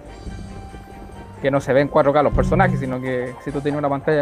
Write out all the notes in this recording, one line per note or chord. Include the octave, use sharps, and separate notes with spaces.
G3
C3 F#3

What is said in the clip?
Que no se ve en 4K los personajes, sino que si tú tenías una pantalla